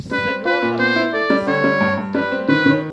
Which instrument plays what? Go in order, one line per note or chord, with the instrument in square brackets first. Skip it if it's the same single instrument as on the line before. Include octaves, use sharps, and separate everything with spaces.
[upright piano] G3 [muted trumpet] B4
[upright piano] C4
[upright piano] F4 [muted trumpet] B4
[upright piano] A#2
[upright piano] B3 [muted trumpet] C5
[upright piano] E4
[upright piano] A4 [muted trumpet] D5
[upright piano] G3
[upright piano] D3 [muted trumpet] C#5
[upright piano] G3
G2
G2
[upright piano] G3 [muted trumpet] B4
[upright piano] C4
[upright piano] D#3 [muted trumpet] B4
[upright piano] D#3